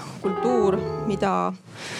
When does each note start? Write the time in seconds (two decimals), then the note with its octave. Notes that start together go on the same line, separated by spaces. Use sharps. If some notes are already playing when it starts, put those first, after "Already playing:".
0.24 F3 G#4
0.36 G4
0.43 F3
0.49 F#4
0.61 D#2 E4
0.74 A4
0.79 D#2
0.86 G#4
0.98 D2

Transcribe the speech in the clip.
kultuur, mida